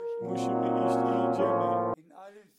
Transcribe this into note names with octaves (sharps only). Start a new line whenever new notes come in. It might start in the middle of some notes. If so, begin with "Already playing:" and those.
Already playing: A#4
A#2 F#3 C4
D#4
C#4
A2 F3 A#3 C#4